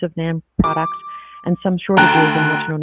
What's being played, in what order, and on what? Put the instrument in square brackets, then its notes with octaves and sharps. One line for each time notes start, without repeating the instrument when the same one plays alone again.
[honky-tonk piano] D6
[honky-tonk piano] D2 G5 A5 [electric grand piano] A#5 F#6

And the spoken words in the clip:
of NAND products and some shortages in what's known